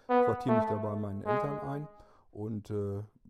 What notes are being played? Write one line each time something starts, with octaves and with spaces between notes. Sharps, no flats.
B3
A3
G#3